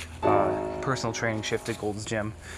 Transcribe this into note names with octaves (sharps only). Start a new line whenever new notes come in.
G#1 D#4 F#4 G#4 A5